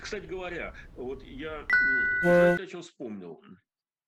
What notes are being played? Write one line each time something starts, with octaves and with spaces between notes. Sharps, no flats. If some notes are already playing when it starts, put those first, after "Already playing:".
F#6 B6
F3 C5